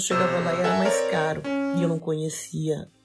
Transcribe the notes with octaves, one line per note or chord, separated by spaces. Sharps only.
B1 C3 C5 E6
A4 A#4 E5 F#5 G#5
C4 A#4 C#5 D5
C#4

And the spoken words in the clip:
chegava lá e era mais caro. E eu não conhecia